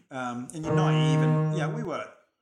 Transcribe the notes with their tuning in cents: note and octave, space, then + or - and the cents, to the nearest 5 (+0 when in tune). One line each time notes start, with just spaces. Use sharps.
D#3 -5